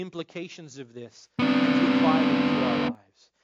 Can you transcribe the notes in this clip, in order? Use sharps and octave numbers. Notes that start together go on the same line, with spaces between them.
B3 C4 D4